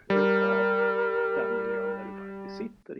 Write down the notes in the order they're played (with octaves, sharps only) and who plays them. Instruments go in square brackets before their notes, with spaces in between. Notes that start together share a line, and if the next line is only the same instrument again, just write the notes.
[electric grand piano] G3 [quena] A#4